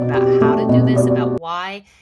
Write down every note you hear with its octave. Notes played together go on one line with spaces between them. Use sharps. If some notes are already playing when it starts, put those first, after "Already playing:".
Already playing: B2 D5
G4
A3
B2
D5